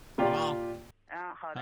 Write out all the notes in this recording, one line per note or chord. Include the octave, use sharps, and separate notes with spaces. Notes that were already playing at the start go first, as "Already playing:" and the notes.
A#2 F4 G4 D5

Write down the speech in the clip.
好吧？嗯，好的。